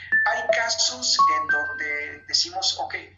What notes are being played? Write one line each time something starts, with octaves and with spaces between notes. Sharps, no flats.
A6
E5
C#6
G6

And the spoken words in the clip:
hay casos en donde decimos, ok,